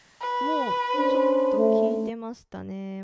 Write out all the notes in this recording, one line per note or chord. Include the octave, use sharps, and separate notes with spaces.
B4
C#4 D4 C5
A3